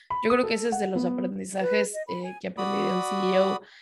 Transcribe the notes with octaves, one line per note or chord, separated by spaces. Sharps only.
B5
D#6
A4
F#5
B3
B4
D#5
B5
G#5
F#4 D5 B5 D#6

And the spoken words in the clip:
yo creo que ese es de los aprendizajes eh, que aprendí de un CEO,